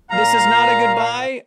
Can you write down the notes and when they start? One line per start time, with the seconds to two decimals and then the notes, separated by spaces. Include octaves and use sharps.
0.10 A#2 F5 A#5